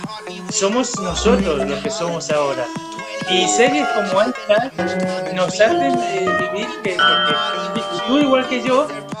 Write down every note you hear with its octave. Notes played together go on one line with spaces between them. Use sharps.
D6
B1
G3
E5
E4
C#5
F#4
G#4 F5 F#5
D#5
F#3
F4
D#5
G3 A#3 A#4 D6 E6 F#6 G7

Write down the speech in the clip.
somos nosotros los que somos ahora. Y series como esta nos hacen eh, vivir, que, porque tú igual que yo,